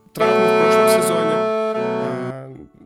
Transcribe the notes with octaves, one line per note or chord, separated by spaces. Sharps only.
B2 F#3 A3
A3
B2 F#3 A3